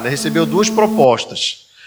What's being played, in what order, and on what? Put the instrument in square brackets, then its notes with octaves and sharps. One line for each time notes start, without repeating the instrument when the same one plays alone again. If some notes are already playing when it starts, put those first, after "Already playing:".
[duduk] A3